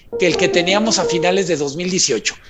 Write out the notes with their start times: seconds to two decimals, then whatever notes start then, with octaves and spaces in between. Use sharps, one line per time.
0.13 A#4
0.31 A4
0.35 G4
0.52 F4
0.69 D4
0.86 E4
1.02 A#4